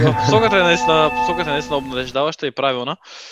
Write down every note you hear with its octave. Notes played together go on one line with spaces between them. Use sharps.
B3 A5